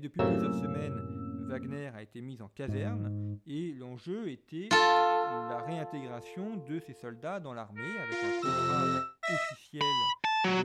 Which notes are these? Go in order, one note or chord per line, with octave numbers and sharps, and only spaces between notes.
F#2 A2 C3 A#3 C#4 E6
G#2
F4 A4
A#4
F4
F2 C3 E6 A#6
D#5 E5 E6 A#6
B5
A5
F#3